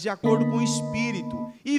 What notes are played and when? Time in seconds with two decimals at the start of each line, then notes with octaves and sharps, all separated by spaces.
0.23 D3 A#3 B3 D#5 A5 B5